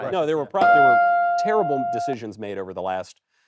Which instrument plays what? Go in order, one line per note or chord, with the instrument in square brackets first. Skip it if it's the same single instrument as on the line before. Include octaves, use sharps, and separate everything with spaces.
[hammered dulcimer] F5